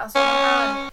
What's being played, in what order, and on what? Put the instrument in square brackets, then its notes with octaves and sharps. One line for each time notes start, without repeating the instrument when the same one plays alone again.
[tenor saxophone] C#4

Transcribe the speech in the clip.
Alltså om man är